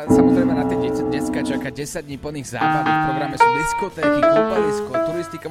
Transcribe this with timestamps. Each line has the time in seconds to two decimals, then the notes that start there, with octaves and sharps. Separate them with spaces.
0.07 B1 F2
2.61 D#3
2.86 D#3
3.40 A#4
4.03 D4
4.22 E4
4.36 A3
4.56 G#3
4.94 E4